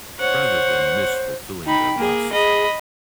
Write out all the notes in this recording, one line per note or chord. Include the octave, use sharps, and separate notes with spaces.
C5 C#5 F#5
D#4 G5 B5
A#3 G#4
G#4 D#5 B5